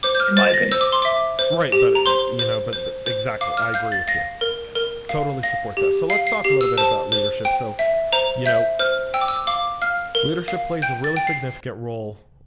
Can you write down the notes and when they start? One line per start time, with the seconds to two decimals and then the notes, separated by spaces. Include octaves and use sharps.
0.03 C5 D6
0.15 G6
0.20 F6
0.37 C5 A6
0.54 A#6
0.72 C5 E6
0.81 D6
0.92 C6
1.02 E5 D6
1.39 C5
1.72 G4
1.95 A#5
2.06 C5 C6
2.39 C5
2.73 C5
3.06 C5
3.41 F5 D6
3.57 F6
3.74 F5 G6
3.92 A6
4.08 F5 A#6
4.41 A#4
4.76 A#4
5.09 F5
5.43 F5 A#6
5.77 G4
6.10 F5 C7
6.27 C7
6.44 G4 C7
6.61 E6
6.78 C5 A5
7.12 C5
7.45 G5
7.79 E5
8.12 C5 A#5
8.46 E5 G6
8.79 C5 F6
9.14 G5 E6
9.21 D6
9.28 E6
9.47 F5 D6
9.82 F5 F6
10.15 A#4
10.48 F5
10.82 G5 G6
11.04 A6
11.17 G5
11.27 C7